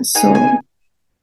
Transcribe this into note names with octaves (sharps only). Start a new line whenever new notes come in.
B3 D#4 G#4 G#5
G#5